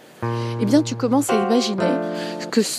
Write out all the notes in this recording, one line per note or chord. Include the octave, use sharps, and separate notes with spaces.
A#2
F#4 G4 C5 F5 F#5
F3 A3 D4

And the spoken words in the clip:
eh bien tu commences à imaginer que